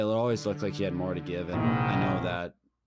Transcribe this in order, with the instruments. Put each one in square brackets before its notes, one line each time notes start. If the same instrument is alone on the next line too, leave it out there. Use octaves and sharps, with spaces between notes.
[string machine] D3
[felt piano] A#1 [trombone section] G#2 D#3 E3 [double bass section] C3